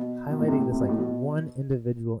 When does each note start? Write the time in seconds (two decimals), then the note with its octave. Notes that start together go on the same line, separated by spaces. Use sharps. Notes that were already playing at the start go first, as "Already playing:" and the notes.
Already playing: B2
0.30 B2
0.39 A2
0.48 C3
0.57 A2
0.72 C3
0.80 B2
0.89 A2
0.98 B2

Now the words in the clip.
highlighting this like one individual